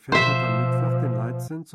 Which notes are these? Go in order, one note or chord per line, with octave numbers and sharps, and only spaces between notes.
B2 F3 C5 E5